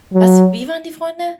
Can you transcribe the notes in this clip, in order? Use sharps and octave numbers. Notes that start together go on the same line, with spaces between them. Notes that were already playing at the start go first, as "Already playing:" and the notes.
F#3